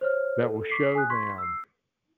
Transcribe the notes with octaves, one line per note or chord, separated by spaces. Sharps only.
C5 C#5 F6
A4
C#6 D6 B6 C7
G#5 D#6 F#6
C6 C#6 G#6 B6
E6 C7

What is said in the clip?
that will show them